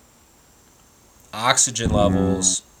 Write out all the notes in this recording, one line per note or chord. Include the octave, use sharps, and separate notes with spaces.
F2
E2
A#2
F#2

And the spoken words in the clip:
oxygen levels